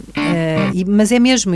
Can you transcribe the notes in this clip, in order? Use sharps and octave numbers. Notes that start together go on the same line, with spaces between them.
D3 A3 D4
C3 G3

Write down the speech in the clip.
eh, e- mas é mesmo.